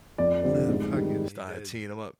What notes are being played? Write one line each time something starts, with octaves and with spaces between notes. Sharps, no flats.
F2 D5
D3 G3 C4
G#2
D#3 G3